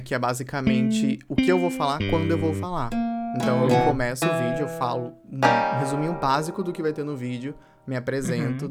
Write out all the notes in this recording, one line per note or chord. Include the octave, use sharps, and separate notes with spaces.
A3
C4
G2
A#3
E3 A3
B2 E3 F#5
E3
D#3 E3 G3 A#3 C#4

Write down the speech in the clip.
Que é basicamente o que eu vou falar quando eu vou falar. Então eu Uhum. começo o vídeo, eu falo um, um resuminho básico do que vai ter no vídeo, me apresento, Uhum.